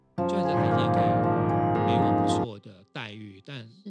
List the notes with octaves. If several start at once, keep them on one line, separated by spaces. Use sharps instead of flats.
F#2 F3
G#4
A#2
G#1 G#2
A#3
A#1 A#2 D#4
F3
G#1 G#2
G#4
G#2 A#3
F#2
F2 D#4
F#2
F3